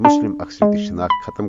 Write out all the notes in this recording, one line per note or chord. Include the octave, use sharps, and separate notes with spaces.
D4
G#3
B5